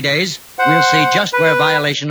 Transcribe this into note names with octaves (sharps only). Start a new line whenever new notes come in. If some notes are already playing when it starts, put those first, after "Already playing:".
C5 F#5
B4